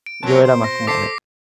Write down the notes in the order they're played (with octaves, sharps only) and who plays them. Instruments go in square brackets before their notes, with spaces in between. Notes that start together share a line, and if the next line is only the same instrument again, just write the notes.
[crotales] D7
[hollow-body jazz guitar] B2 C4 A5 [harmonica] F#3 C#4 A#4
[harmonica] C5
[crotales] A#6
[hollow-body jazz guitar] A4 A5 [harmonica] C5 [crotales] D6 B6 C7